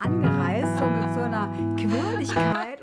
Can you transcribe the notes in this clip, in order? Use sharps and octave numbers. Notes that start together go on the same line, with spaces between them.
G#2 B2 F#3 B3 F#4
C#3
E3
E3
G#2 G#3 B3 E4
E3